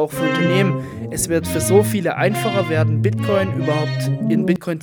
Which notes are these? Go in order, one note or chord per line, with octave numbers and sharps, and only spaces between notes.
C#3 C4 C5
D#3
F3
C3
C#3
C3
F#2
A2
A#2
F#2
F2
F2 D#4 D#5
A#2
A2
A2
C3
C3 F4 F5
A#2
A2
A#2
A2
A2 C#4 C#5
F#2
A2
C3
D#4 D#5
C#3
A3
F#3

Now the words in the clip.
auch für Unternehmen. Es wird für so viele einfacher werden, Bitcoin überhaupt in Bitcoin